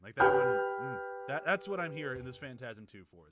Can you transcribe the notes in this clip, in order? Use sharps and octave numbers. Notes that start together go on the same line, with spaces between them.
G4 B4 G5 B5 F6 G6